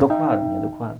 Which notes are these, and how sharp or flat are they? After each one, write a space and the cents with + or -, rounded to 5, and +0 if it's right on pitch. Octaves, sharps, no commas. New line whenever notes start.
D#4 +0 E5 +35 G5 +0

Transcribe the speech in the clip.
Dokładnie, dokładnie.